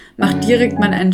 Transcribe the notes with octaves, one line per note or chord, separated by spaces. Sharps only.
F#2 D3 F#3 F#5
D3 F#3 G#5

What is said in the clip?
macht direkt mal einen